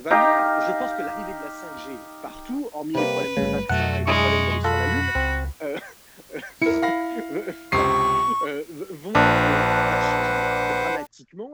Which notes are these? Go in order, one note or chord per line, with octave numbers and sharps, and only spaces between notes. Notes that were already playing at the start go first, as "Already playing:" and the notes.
D#4 G4 F5 A#5
C3 G3 A#3 B4
G1 C#3 G3 A3
F2 B2 F#3 A3 F#4 F#5
G#3 D4 E4 G#4 C#6
F4 F#4 A4 B5
C#2 C4
E4 A#4 C#7
F5 B5 A#6
C#2 C3 C#6 C7
A#1 D4 B4 C5 F#5